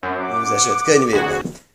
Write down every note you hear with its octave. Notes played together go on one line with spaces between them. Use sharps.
F#2 C5 E5
F#5 D6
D2 F#4 G#4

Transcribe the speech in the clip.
Mózes 5 könyvében.